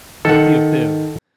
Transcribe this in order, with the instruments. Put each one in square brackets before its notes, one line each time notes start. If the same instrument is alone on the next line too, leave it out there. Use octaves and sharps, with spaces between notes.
[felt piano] D#3 [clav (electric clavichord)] A4 F#5